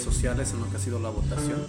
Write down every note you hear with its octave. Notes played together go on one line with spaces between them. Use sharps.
B2
A#2
G2
C#3
D3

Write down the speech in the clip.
sociales en lo que ha sido la votación?